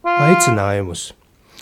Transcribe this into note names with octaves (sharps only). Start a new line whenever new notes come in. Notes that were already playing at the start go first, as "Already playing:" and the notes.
F4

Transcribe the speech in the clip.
aicinājumus.